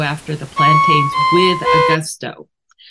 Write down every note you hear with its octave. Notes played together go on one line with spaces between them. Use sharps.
C#6
C6
B4 C6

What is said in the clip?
after the plantains with a gusto.